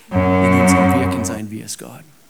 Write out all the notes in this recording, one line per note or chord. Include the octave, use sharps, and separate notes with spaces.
F#2